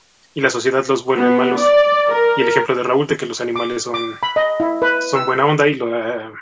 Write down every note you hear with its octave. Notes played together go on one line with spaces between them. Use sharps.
B3
D5
A#4
D6
D6
B5
D#5
E4
B4
E6